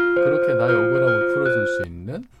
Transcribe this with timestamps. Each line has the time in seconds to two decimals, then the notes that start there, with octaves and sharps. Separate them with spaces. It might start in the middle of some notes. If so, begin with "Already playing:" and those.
Already playing: F4 F6
0.16 C5
0.42 C5
0.68 F4 F6
0.95 C5
1.07 F6
1.21 F4
1.45 C5 F#6